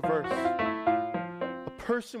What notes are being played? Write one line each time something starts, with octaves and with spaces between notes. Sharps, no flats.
F3 F4
F#4
C4
E4
F4
A3
E4
A2 F4
F3
C4